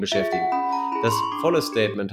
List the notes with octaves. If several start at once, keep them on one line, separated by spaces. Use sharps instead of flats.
F4 G#4 E5
F#5
C#4 B5
A#5
E4 G#4 B5
C6
C#6
C#6
D4 D6
G4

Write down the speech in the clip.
beschäftigen. Das volle Statement